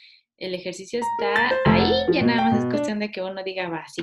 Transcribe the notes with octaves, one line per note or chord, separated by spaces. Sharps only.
A#5
A#4
A6
C5
F1
F#5
F3
B2
G5
B2
D4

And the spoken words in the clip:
el ejercicio está ahí, ya nada más es cuestión de que uno diga, va, si